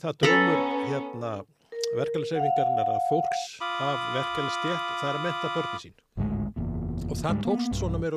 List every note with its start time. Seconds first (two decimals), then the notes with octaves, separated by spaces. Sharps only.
0.23 B3 C#4 A4 A#5 B5
1.72 A#4
2.35 F5 F#5
3.61 F4 B5 D6 D#6
6.17 G#1 D2 A2 G#3
6.56 F#1 E2 A#2
7.29 D2 G#2 G3 G#3
7.45 A#3 B3
7.71 B1 G2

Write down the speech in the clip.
það draumur hérna verkefæliseyfingarinnar að fólks af verkefælistétt það er að menta börni sín. Og það tókst svona meir